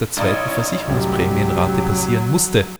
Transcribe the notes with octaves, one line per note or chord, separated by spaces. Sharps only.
A1 D#4 C#5 D5 D#6
C2 F#2 A2 F#3 G4